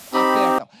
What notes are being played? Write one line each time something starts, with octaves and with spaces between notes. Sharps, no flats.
C4 D#4 G4 B5